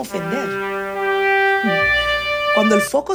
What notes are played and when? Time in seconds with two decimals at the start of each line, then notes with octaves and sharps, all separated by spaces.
0.11 G3
0.95 G4
1.69 D5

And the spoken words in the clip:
ofender. Cuando el foco